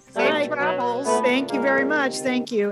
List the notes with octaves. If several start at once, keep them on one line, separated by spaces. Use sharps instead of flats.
B2 G3 A3
F#3
A#2 A3 B3
G#3 A#3
C3 D#3